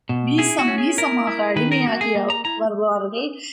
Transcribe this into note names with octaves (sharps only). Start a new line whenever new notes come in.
B2
E4 G#4
F#4
C#4
G#4
E4 A#4
E4
D#3 B4
A#4
A#3 F#4
G#4
A#3
A#5
E4 A#5